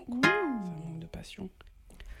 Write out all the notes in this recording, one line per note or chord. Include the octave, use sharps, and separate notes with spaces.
F4 G#4 D#5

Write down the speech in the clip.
quoi. Ça manque de passion.